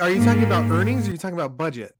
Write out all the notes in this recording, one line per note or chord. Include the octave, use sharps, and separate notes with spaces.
G#2 A#3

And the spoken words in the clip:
Are you talking about earnings? or Are you talking about budget?